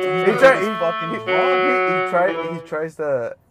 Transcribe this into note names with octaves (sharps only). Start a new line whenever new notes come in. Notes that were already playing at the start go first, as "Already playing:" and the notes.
Already playing: F#3
B3
A3
F#3
E3
E3
E3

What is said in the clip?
He's He the try- biggest he- fucking he- drunk. He he try he tries to